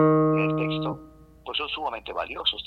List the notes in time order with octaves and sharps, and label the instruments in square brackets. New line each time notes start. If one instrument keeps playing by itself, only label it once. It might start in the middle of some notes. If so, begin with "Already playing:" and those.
Already playing: [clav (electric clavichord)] D#3